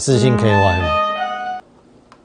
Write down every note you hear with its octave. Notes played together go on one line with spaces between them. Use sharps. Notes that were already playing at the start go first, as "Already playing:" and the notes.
G#3
A5
D#5
F#5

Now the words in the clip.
四星 KY 嘛，